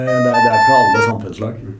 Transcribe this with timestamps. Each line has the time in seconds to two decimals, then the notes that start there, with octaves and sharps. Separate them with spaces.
0.07 D#5
0.34 A5
0.53 A5
0.94 A#4